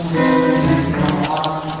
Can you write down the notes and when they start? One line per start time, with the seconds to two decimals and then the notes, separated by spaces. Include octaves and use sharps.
0.14 C4 D#4 B4
0.62 E2 C#3 E4
0.91 D3 F#3